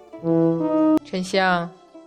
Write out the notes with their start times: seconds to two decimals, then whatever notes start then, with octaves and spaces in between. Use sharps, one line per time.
0.24 E3
0.60 D#4